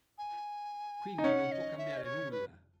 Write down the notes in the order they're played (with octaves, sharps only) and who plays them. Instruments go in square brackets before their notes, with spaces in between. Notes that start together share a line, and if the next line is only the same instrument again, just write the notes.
[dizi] G#5
[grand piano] D#4
[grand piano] C#4 [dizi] F#5
[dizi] D#5
E5
D#5
C#5
B4